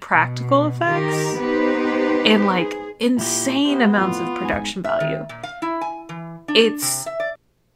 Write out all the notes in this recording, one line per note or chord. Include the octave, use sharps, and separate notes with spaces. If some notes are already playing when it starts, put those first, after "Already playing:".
B2
D#3 G4 A#4
B3 D#4 G4 B4 C5
G#4
A#2 E4 G4
C3 B3 C5
F2 A2 F4
G#2 G#5
E5
D#3
A#2
F5
E4
G#5
E3
D4
C3
E5
D5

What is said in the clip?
practical effects and like insane amounts of production value it's